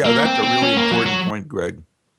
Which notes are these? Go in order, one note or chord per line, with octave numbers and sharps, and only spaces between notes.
A#3
C4
C4
C#4
A#3
F#3
F#3